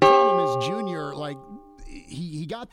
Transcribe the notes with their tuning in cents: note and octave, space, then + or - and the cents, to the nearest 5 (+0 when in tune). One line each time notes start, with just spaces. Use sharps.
G4 +25 C#5 -45